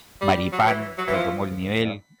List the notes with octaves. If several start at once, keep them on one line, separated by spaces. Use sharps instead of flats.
G3
F#3
E3
F#3
E3
F3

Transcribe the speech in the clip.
Maripán retomó el nivel,